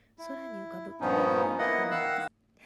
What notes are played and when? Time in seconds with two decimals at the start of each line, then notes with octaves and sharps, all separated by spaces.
0.18 E4
1.01 G2 A#2 F3 B3 C#4 D#4
1.59 A#3 B3 E4 D#5 F#5
1.91 D#3 F5 F#5 E6 F#6